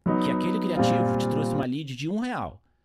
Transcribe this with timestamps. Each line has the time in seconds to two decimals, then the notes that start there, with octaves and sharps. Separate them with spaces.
0.06 F#3 B3 D#4
0.76 A#2 G3 C4 F4